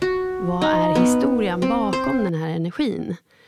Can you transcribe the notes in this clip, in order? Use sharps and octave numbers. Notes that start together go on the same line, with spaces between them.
F#4
D#4
B3
C4
C5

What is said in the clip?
vad är historien bakom den här energin?